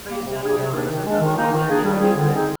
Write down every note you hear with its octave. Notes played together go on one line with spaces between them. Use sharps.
G3 A#3
C3
G3 D4 G#4
C3
D#3 A#3 D4 G4
D#3
G#3 D4
D#3
A#3 D#4
D#3
A#3 D4 G#4
G3
C4 F4 G#4
D3
G#3 C4 D#4 G#4